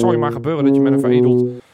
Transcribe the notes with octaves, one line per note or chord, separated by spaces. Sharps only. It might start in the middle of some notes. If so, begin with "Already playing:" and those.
Already playing: A#2
C#3
B2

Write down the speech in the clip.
zal je maar gebeuren dat je met een veredeld